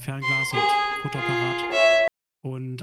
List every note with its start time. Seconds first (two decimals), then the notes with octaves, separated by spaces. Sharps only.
0.23 C6
0.53 G#4
1.13 F4 G#4
1.72 C#5 E5